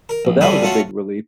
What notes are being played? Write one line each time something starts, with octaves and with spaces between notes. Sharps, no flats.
A#4
A#1
D3 E3 G3 C4 B5 D#6
A3 C#4 F4 F#4 C#5